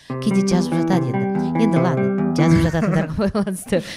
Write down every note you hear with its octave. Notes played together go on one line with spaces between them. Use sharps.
C3
G3
E2
E3
C3
G3
E2
E3
C3
G3
E2
E3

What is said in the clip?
Кейде жазып жатады енді. Енді ладно жазып жататындарға байланысты